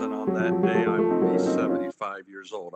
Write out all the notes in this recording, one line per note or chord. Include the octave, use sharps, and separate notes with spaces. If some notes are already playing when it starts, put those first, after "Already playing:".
Already playing: A3 C4
F#3
F3
F#3
F#3
F3 A3
F3 A3
F3 A3
C4 D#4
F#3 A#3
A#3 C#4
C4 D#4
C4 D#4
C#4 F4